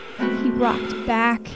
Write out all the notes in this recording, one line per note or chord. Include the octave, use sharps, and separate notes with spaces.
G#3 A3 B3 C4 F#4 B4